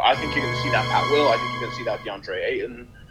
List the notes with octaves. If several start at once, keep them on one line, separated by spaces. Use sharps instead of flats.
D2 B2 C6 C#6 G#6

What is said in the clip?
I think you're going to see that Pat Will. I think you're going to see that DeAndre Ayton.